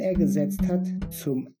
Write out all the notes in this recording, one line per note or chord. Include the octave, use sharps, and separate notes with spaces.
G3
F#3
E3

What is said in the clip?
er gesetzt hat zum